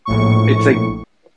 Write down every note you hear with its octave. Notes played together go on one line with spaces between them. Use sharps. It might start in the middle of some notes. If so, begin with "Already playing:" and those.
A#1 A2 C#6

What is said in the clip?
it's like